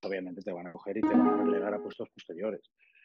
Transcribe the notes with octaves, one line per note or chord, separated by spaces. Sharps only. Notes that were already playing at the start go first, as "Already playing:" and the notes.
D#4
B3
G#4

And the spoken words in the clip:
obviamente te van a coger y te van a relegar a puestos posteriores,